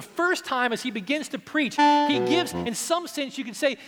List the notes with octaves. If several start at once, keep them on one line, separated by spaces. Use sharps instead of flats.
D4
B2
F2